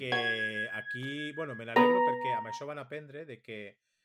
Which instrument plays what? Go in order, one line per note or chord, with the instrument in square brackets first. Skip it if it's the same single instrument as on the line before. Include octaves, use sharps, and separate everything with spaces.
[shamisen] F#4 [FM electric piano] G#6
[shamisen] B3 B4 [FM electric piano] A#5